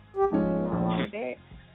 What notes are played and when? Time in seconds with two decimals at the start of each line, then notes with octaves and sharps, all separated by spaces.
0.17 G4
0.30 G#2 F3 G#3 C#4
0.72 A#1